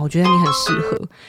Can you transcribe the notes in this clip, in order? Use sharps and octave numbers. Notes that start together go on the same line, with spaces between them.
C4 C6 D#6
C#6 E6
A3 D#6 F#6